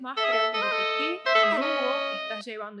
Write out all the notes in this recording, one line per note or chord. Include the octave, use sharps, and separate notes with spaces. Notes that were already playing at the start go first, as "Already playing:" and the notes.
A4 E5
G#4
A4
A4 D#5
C5
A4
C5 E5
A4
G#4
D#4
C4
C#4 D#5